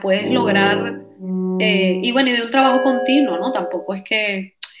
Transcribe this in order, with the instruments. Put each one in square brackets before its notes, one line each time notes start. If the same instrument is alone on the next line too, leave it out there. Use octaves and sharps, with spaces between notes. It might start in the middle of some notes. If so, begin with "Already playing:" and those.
[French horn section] A2 E3 G3 C#4 D4
F#3
[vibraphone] G#4 C5 D5 F#5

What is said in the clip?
puedes lograr, eh, y bueno, y de un trabajo continuo, ¿no? Tampoco es que